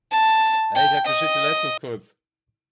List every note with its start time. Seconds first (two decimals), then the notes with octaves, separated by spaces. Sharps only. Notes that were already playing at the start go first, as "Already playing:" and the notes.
0.12 A5
0.75 G5
1.07 D#5